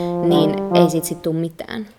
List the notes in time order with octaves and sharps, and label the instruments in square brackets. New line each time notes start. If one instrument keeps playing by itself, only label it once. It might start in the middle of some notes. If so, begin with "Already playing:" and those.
Already playing: [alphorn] F3
[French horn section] D3 [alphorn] G3
[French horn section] F3